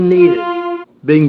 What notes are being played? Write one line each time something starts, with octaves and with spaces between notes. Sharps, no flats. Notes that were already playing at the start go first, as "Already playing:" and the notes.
F4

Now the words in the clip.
needed? Being